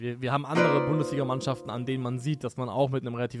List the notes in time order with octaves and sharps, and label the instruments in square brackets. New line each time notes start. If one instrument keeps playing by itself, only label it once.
[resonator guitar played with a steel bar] A#3 D#4 F4 B4 C5 D5